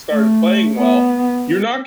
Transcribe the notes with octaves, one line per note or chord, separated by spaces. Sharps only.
A3
B3